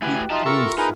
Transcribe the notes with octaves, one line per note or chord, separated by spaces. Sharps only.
A3 E4 F#4 G4 B4 G5 G#5
D#4 F4 E5 A5 C6
E4 F4 A4 A#4 A#5 C#6
B3 D#4 G#4 A#4 B4 G#5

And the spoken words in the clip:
né. Isso,